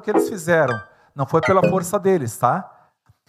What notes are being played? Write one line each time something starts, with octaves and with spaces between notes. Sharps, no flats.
C4 E4 F#4 G#4 A#4
D6 G6
D#5 F#5 A5 F6 B6 C7
D3 F3 G#3 F#6 D#7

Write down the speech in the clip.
que eles fizeram, não foi pela força deles, tá?